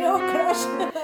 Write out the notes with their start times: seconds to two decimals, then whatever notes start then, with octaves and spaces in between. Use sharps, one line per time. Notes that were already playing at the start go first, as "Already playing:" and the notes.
Already playing: C4
0.17 F#4
0.49 A#3 F4
0.61 C4
0.73 C#4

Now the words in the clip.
Es crush.